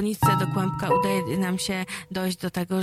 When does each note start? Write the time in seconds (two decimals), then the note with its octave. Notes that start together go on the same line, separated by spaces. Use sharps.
0.23 C3 D#3 D4 A#5 E6
0.90 B4 B5